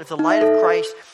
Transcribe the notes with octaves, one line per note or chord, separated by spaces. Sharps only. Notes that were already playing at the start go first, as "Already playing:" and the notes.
D#4
E5
A4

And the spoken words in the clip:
if the light of Christ